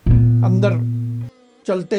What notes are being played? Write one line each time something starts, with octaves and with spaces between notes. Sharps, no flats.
A#2 B3